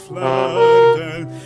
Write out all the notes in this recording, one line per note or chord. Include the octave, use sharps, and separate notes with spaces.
C3
A#4